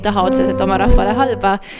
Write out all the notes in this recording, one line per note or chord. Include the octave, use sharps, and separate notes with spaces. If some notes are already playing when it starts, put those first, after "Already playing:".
Already playing: G2
C4
B3